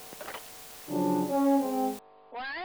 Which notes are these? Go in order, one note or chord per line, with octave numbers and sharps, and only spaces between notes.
C#3 F3 F#3 D4
C#4
G#3 C4